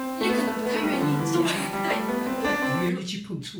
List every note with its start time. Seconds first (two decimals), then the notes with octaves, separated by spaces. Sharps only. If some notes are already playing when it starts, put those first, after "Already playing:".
Already playing: C4
0.21 A3
0.29 B3
0.47 A3
0.66 B3
0.75 A3
0.83 G3
0.92 F3
1.01 D3
1.19 E3
1.36 F3
1.55 G3
1.73 G3
1.90 A3
2.09 B3
2.26 C4
2.44 D4
2.62 C4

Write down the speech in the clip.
也可能不太愿意讲。对对对，不愿意去碰触。